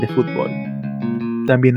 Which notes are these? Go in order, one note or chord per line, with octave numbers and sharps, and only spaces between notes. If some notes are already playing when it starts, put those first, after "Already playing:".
Already playing: G#4
E3
C#4
C#2
C#2
C#2
A#2
A#2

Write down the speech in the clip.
de fútbol. También